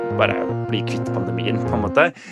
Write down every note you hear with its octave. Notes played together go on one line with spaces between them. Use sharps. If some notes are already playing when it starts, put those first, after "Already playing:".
Already playing: F4 A#4
G#2
C4
A#2 F4
A#2
C4
A#2 F4
A#2
C4
F2 G#4
C4